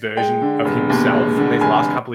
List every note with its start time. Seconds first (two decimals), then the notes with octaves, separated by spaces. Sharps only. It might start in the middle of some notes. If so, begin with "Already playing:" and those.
0.17 G#3 G5
0.41 D3
0.65 F1
0.90 D#2
1.13 G#3
1.37 D3
1.61 F1 G#5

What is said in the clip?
version of himself Mm. from these last couple